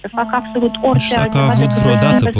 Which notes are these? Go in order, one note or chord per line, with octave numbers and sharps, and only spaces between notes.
A#3
A3
G#3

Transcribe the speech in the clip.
să facă absolut Nu orice știu dacă a altceva avut decât să vreodată schimbe